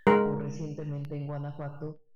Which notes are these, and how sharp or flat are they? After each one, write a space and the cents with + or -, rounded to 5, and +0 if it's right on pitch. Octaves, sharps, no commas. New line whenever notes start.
G#3 +0 A#4 +5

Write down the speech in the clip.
o recientemente en Guanajuato,